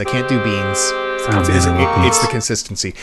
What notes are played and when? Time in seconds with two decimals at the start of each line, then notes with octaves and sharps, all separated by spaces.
0.06 G#3 C4 G4 C5
1.78 A#3 C#6
2.11 A4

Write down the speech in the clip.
I can't do beans. It's, the Oh, man, it's, it- beans. it's the consistency.